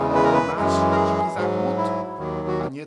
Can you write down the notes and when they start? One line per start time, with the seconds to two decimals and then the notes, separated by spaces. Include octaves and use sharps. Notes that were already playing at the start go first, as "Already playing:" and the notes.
Already playing: E2 C#3 E3 G#3
0.15 B4
0.24 A#4
0.33 B4
0.55 F#2 E3 G#3
0.91 A#4
0.95 G#4
1.36 G#2 F#3
1.77 E4
2.18 D#2 D#3 F#3
2.48 F#4